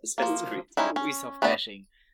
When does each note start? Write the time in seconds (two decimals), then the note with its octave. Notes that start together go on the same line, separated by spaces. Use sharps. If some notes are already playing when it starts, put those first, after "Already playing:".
0.18 F3 A#3
0.77 G3 G#3 C#4 D#4 E4
0.96 C#4
1.42 A3 B3 D4 G4 D5